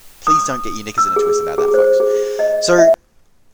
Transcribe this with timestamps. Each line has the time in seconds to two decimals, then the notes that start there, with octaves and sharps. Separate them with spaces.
0.27 D#6
0.98 E6
1.16 G#4
1.58 G#4
1.74 C5
2.00 G#4
2.39 D#5
2.78 E5